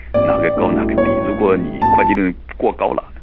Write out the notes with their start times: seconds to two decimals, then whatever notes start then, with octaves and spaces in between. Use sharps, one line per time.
0.14 A1 D5
0.56 G2 F#3 A3 E4
0.98 A1 C#5
1.39 G2 F#3 A3 E4
1.82 A1 A5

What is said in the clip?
哪个高哪个低。如果你会计利润过高了，